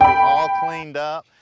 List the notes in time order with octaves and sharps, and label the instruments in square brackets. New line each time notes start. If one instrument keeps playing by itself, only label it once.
[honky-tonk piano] G5 B5